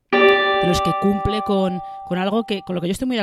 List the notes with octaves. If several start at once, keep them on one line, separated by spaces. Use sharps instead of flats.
G4 D5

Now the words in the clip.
de los que cumple con, con algo que, con lo que yo estoy muy de